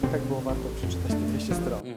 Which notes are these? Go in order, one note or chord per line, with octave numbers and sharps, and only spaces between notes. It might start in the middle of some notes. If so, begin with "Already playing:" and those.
B2 D3 C4
A1
F2
A3 D4
A1 F3